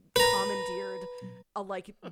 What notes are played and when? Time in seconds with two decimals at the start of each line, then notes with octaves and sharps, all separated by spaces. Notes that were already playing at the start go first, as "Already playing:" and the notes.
0.16 B4 A#5